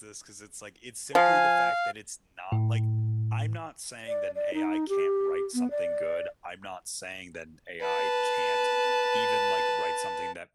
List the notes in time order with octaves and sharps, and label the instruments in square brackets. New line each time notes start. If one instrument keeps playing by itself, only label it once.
[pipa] F3 [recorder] F5 [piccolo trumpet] G#5
[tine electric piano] A2
[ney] D5
D5
D#4
G4
B3
D5
[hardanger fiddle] B4 A5